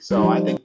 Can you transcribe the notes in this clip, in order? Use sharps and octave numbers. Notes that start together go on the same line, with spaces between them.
G3
D#4
F3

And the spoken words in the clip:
So I think